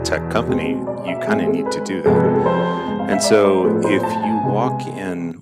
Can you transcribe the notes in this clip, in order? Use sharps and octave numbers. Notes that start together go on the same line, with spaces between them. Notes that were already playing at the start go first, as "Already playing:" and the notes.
Already playing: E2 B2
B2 G#3 C4
D5
E5
G#2 G#3 C4 G#4
A4
B4
F2 C3 G#3 B3 A4
B4
A4
C5
G#2 G#3 B3
F5
E5
D5
C5
A2 F3 G#3 B3 A4
C5
A5
G#5
C3 G#3 B3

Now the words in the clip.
tech company, you kind of need to do that. And so, if you walk in